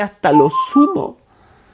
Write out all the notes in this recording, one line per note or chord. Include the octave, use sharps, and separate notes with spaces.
A5
C6
D6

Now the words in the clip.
hasta lo sumo.